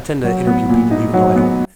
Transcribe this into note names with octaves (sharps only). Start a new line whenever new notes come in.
F#3
B3
A#2
D#4
F#3
B3